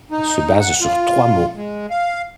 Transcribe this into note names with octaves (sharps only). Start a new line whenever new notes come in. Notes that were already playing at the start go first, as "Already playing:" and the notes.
D#4
F#5
F4
G#3
F5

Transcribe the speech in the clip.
se base sur trois mots.